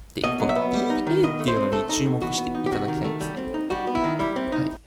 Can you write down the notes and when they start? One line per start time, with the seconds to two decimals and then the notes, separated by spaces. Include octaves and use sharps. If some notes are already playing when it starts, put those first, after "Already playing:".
0.24 B2 D#5
0.40 F#3
0.49 E5
0.56 B3
0.74 G3
0.90 D#4
1.07 D#3
1.23 B2 D#5
1.40 A3
1.48 C5
1.56 C4
1.72 A3 A4
1.89 D#4
2.06 B2
2.22 E3 F#4
2.38 B3
2.55 D#4
2.66 G4
2.71 C3 F#4
2.88 D#3
3.04 A3
3.21 G3
3.37 C4
3.54 D#4
3.70 G3 F#4
3.87 B3
3.95 E4
4.04 D#3
4.19 G3 E4
4.36 C4
4.52 D#4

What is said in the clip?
で、この EA っていうのに注目していただきたいんですね。はい。